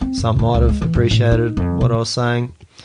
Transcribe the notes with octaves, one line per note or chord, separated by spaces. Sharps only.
C4
F#2
D3
C#2
G#3
E3
G2
A2
D#4
F2
B2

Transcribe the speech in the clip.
Some might have appreciated what I was saying,